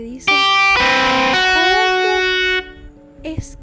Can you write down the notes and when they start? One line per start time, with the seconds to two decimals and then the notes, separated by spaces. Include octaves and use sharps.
0.28 G4
0.77 C4 B4
1.33 F#4